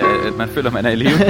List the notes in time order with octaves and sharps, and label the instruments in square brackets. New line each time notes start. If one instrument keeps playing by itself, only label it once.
[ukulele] E4 F#4 C5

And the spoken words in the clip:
at man føler, at man er i live?